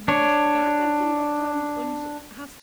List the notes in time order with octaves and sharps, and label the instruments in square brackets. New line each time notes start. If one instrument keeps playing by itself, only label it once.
[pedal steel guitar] D4 C#5